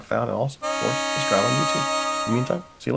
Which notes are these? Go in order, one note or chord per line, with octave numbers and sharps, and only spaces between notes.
C#4 D#4 D#5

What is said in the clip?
found. And also, of course, subscribe on YouTube. In the meantime, see you